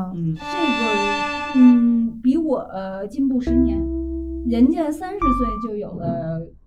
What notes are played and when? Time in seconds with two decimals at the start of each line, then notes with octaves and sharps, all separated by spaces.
0.42 D4 A5
3.47 C2 E4
5.22 F#1 D6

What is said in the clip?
嗯嗯，这个，嗯，比我呃进步十年，人家三十岁就有了